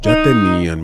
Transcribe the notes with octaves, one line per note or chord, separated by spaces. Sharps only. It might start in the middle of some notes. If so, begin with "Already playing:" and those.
D#4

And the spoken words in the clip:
ya tenían